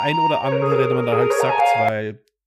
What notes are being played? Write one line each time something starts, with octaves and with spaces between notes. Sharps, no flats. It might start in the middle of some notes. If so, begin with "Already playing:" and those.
Already playing: A#5
C#5
A#4
G#4
A#4
A#4
G#4
A#4
C#5
A#5
G#5
F5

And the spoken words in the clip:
eine oder andere, der man dann halt sagt, weil